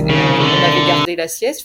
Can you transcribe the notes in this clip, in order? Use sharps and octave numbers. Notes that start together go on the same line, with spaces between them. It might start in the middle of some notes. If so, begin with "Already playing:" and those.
Already playing: C2 C3 D#3 G3
C#3
D3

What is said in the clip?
on, avait gardé la sieste.